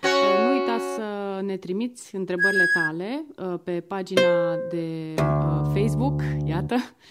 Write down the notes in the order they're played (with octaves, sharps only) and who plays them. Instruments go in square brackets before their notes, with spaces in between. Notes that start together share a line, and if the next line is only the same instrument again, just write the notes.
[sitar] C#4 F#4 C#5
[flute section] G#6
[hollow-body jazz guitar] C5
D2